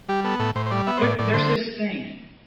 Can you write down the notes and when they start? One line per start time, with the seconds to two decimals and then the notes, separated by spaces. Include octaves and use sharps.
0.09 G3 G4
0.24 B3 A4
0.39 A2 A4
0.55 A2 C5
0.66 C5
0.71 G3 D5
0.87 B3 E5
0.97 C5
1.02 A2 D5
1.19 A2 D5
1.34 D3 C5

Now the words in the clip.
There, there's this thing.